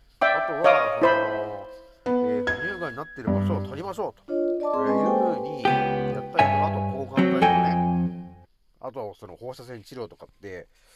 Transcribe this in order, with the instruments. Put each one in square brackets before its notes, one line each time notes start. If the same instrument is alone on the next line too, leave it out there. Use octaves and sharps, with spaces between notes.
[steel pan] D5 E5 G5 D6
C#5 D#5 F5 D6 D#6
E4 C5 B5
[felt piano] B3
G#6
G2
[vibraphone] D4 F4 C#5 D#5
D5 D#5 A5 D6
C4 G#4 C6
G#3 C#4 B4 D#5 G#5 C#6
A#3 G4 A4 C5 G5 G#5
B4
[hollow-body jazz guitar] C#2 B3 G4
G2 C#5 E5 G#5
F#3 C4
F2 A4 D#5 G5 G#5